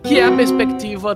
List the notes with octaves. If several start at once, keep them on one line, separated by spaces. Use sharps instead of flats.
B3
F#4
C4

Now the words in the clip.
que é a perspectiva